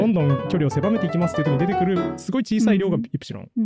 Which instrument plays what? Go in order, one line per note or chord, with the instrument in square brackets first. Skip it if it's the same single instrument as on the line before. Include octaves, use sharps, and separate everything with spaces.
[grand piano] G1 B4
C#5
B4
G2 D3 G3
G1 A4
C#5
G2 D3 G3 D5
E5
E1 E5
D5
E2 D3 F#3 B4
G4
E1 F#4
E2 D3 F#3 E4